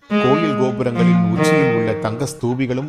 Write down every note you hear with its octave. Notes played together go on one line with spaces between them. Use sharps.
G#3
F3
D#3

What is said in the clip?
கோயில் கோபுரங்களின் உச்சியில் உள்ள தங்க ஸ்தூபிகளும்